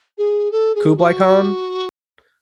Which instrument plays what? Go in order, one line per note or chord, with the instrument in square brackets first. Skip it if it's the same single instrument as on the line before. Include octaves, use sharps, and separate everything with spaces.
[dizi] G#4
A4
G#4
F#4